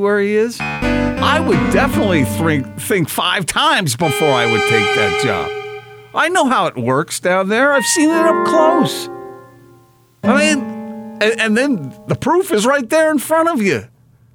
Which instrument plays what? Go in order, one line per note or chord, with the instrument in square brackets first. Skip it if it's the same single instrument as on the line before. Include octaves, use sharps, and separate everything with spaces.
[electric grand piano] D2 D#7
[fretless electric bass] G1 [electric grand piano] B3 D4 E4
[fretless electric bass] F#2 [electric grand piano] C4
[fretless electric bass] F1 G3 C#4 [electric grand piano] G2 A#3 B3
[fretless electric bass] G2 G#3 A3 [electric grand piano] D4
[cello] G#4 G5
[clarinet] A#5
[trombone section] G3 A3 [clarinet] F4
[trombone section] C4 C#4 G4
[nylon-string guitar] G#3 A3 D5